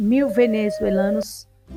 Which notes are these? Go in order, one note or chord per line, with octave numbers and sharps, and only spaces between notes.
C#5
D5
D#5
C#5
D5